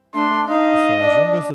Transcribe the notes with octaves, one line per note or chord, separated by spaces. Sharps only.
A3 D4 C6
D#4 D#5 F5
D4 D5